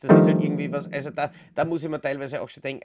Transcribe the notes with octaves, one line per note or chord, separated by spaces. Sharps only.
D#3 F3 G3 A3 D4 D#4